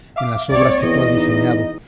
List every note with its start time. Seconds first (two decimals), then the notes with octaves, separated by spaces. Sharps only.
0.16 E5 F5 D6
0.50 C2 C4 C#5 D5
0.83 E2 D#5
1.17 D#4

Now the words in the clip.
en las obras que tú has diseñado